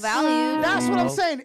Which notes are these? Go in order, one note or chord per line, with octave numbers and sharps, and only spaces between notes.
D#4
B3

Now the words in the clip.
values. That's you what I'm saying.